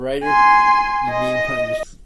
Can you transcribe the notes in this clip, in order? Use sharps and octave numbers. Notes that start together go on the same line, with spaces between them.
G#5 C6
D#5